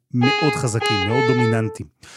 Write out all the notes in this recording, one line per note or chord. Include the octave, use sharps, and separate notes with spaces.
G#4
G#4
A4